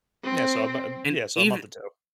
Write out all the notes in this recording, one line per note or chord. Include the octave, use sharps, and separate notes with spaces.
C4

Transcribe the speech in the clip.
Yeah, so And yeah, so a month or two.